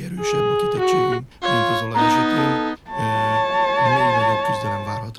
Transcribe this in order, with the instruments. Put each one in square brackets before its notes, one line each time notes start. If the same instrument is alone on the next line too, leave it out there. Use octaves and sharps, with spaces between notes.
[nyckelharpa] G#4
F#4
[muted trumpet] F4 [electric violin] C#5
[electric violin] B3 D#4 [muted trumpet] A#5
[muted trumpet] A4
[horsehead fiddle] C#5 A5